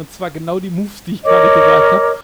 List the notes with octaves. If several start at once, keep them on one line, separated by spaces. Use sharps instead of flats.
A#4 C#5 D#5 D6